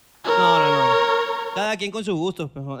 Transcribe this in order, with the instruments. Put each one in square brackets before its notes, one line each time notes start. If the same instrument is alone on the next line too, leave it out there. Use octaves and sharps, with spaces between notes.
[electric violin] A#4 C#5